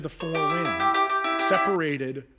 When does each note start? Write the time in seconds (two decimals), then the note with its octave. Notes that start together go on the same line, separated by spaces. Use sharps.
0.20 C#5
0.35 G4
0.50 E4
0.65 E4
0.80 G4
0.94 G4
1.10 G4
1.24 E4
1.39 G4
1.54 E4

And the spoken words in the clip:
the four winds, separated